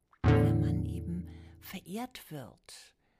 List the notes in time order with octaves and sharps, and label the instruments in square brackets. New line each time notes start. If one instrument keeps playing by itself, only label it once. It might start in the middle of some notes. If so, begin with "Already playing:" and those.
[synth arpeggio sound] E2 A2 D3